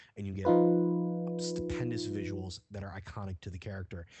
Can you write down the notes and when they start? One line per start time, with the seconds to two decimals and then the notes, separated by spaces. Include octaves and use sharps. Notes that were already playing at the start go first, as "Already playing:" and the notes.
0.45 F3 D#4 F4 B4